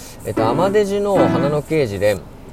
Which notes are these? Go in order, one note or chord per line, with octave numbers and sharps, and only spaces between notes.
B2 A3 C#4 E4
F#2 E3 B3 E4